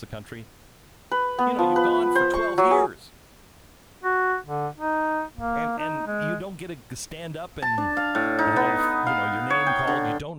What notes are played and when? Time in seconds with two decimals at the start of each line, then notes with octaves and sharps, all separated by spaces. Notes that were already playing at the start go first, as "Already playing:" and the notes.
1.11 B4
1.39 B3
1.59 F3
1.76 B4
2.15 C5
2.34 C#6
2.58 F#3
2.71 G#4
4.03 F#4
4.46 D3
4.76 D#4
5.37 A#3
5.78 D#4
6.06 G#3
7.62 A5
7.78 D4
7.97 F5
8.15 A2
8.39 D#4
8.56 B3
9.06 F5
9.50 C#5
9.67 G5
9.87 D3